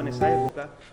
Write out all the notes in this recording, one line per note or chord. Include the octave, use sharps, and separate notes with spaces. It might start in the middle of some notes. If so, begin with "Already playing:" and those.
Already playing: B2
G4